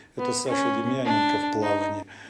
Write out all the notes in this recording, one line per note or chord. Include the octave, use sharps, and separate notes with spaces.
B3
C#4
D4
D#4